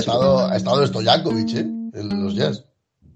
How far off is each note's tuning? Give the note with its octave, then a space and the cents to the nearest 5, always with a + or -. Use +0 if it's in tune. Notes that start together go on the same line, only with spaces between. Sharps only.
F#3 +25
A#3 -45
G#3 -45